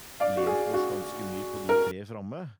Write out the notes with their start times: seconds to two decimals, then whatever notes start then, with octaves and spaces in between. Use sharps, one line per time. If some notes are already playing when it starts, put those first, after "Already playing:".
0.20 D5 F5
0.37 F#4
0.47 G#4
0.74 F#4
1.69 A#4